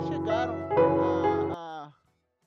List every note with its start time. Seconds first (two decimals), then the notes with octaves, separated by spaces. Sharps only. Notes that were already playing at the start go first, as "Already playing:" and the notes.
Already playing: F#2 C#3 E3
0.30 E5
0.71 G#4
0.76 F#2 C#3 E3 B4
1.24 G#4